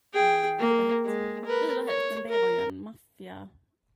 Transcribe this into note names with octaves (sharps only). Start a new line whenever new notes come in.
G#4 G5
A#3
G#3
A#4 B4
C#5
A#4